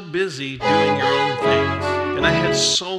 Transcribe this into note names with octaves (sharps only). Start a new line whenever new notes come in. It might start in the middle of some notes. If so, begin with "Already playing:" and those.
G#2 G#3 C#4 G#4 B4
G#4 B4
F#2 C#3 G#3 C#4 E4 G#4
D4 F#4
D2 C#3 F#3 E4 G#4